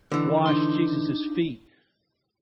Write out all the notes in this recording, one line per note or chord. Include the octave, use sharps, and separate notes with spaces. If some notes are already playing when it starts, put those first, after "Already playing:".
D3 E3
D4 D#4 C6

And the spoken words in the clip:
wash Jesus' feet.